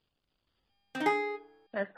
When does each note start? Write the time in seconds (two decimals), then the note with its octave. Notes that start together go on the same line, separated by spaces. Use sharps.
0.95 C4
1.00 D#4
1.06 G#4